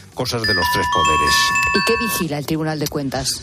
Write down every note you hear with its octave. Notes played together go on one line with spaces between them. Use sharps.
A6
B5
C#6
E7
A6
E7
G6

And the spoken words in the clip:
cosas de los tres poderes. ¿Y qué vigila el Tribunal de Cuentas?